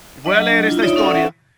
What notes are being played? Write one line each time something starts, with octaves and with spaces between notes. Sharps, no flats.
F#3 D4 D#5
E4 F4
D#4 C#5 D5 E5
C#4 A4 E5 F#5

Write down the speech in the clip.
Y voy a leer esta historia